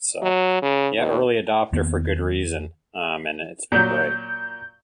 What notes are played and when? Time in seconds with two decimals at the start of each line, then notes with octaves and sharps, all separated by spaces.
0.22 F#3
0.62 C#3
0.98 D#2
1.72 E2 D#3 A#3 B3
3.72 A#2 F#3 G6